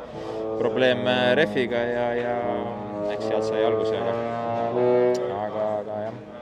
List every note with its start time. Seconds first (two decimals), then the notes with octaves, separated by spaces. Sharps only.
0.10 A2
0.88 G#2
1.64 G2
2.42 G#2
3.18 A2
3.95 A#2
4.71 B2